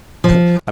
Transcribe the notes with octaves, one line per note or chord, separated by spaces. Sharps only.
F3